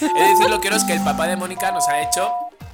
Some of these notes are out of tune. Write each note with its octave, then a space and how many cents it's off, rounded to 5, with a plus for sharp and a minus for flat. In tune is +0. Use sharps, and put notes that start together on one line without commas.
F#4 -45 A5 +0
G3 +0 B3 +0 E6 +0
F5 +30 B5 +0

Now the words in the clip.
He de decir lo que es que el papá de Mónica nos ha hecho